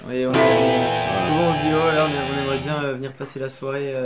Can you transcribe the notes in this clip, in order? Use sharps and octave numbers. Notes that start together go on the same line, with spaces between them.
E2 A#2 E4 A4 B4 G5 G#5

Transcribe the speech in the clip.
Et on est, on, Ouais. Souvent on se dit, oh là, on, aimerait bien euh, venir passer la soirée euh,